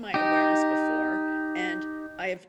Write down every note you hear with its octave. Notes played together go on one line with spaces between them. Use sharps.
D#4 G4